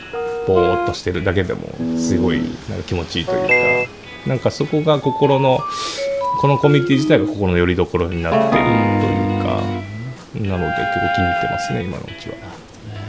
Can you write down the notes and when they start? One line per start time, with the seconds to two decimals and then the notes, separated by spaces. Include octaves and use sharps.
0.13 A#4 F#5 D#6
0.55 F4
1.79 E2
3.28 F#3
3.49 B2 C7 E7
5.03 A5
5.31 A#5
5.59 D6
5.98 C#5
6.21 B5
6.63 F4
6.92 D#4
8.32 C#3 G3 A3
8.52 D#3 B3 F4 G#4 A#4
10.59 F5 G5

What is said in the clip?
ぼーっとしてるだけでもすごいなんか気持ちいいというかなんかそこが心のこのコミュニティ自体が心の拠り所になってるというかなので結構気に入ってますね今のうちは。